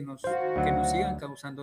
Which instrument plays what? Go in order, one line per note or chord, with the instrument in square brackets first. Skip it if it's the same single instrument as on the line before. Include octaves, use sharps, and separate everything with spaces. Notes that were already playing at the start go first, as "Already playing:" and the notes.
[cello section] D#3 F#4 [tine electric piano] C5 F5
[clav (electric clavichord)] D2 F#3 [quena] F#5